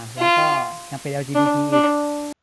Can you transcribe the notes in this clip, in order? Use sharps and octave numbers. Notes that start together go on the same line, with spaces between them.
F4
D4
D4